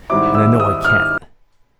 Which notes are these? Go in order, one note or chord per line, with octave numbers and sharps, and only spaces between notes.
G#2 D#3 G3 C4 E4 D6
E6
D#6
F6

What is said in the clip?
And I know I can.